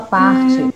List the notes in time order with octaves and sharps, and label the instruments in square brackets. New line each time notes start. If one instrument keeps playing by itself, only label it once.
[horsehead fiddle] C4